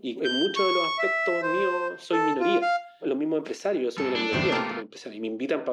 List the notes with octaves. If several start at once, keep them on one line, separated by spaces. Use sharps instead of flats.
G6
C#6
E5
C5
A4
F4
F5
G3 C4 G#4 A4
D4
G1 E2 C3 A3 B3 C4 C5
A#3 F4 G4 A4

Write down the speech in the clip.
Y en muchos de los aspectos míos soy minoría. Los mismos empresarios, yo soy una minoría dentro de los empresarios, y me invitan para